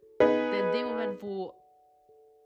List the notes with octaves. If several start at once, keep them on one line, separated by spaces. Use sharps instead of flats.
B3 D#4 G#4 B4